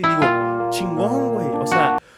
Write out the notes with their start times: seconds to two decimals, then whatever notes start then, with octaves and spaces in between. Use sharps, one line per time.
0.03 G3 E4
0.22 A#2 F4
0.40 A#3
0.60 A#3
0.79 A#3
0.97 A#2
1.16 A#3
1.34 A#3
1.53 D4
1.72 D4 F#4